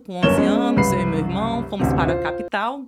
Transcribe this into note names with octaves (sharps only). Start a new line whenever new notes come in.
G1 F#2 A#3 C#5 E7 G7
G#3 B3 C#4
C2 F#2 C#3 B4 B5 C7
A1 D2 C3
F4 C5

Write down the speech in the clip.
com 11 anos, eu e meu irmão, fomos para a capital